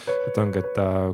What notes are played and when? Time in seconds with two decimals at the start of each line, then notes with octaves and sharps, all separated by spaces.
0.07 B4 C#5
0.64 B4